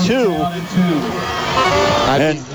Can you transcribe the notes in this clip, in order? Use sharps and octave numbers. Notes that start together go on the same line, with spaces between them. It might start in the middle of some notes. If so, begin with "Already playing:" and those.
C4
F#4
D4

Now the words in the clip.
two. And